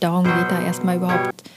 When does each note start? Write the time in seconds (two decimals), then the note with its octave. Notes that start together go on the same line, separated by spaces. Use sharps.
0.24 B2 F#3 C5
1.09 B2 G3 C#5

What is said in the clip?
darum geht, da erstmal überhaupt